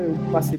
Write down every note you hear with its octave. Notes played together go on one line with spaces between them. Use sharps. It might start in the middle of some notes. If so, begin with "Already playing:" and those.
Already playing: D#2 C#3 F3 G#3 G4